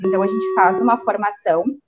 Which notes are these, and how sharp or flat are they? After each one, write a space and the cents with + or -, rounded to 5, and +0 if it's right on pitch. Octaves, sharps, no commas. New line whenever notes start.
F#4 +35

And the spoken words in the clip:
Então, a gente faz uma formação,